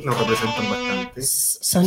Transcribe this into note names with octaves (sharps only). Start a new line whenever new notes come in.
D4
A3
B2
D4
B3